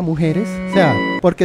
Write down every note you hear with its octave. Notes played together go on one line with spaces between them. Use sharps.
F#3
A1 B5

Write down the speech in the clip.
mujeres, o sea, porque